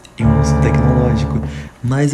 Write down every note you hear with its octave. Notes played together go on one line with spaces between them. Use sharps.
D2 C#3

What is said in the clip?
eu não sou tecnológico, mas